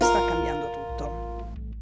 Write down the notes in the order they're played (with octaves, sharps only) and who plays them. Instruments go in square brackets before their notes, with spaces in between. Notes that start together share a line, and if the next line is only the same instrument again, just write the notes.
[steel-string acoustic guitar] F4 A#4